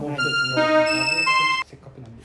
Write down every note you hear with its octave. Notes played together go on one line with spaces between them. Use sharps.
F6
D#4
E7
C6